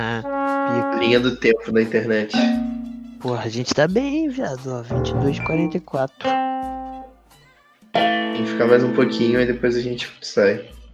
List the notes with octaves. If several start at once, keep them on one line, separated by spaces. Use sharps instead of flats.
C#4
A#3 C4 D#5
D#1
A#1
D7
D#3
C4
E3 A3 F5